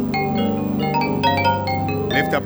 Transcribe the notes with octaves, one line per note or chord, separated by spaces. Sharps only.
G4 G5
A#4 C#5 G5
G4
A#4 D#5 G5
A#5
G#4 G#5
C#5 F5 A#5
G#5
C5 A#5
G5
G#4
D#5 G5